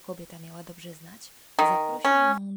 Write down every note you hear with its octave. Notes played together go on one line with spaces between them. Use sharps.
D#3
C#4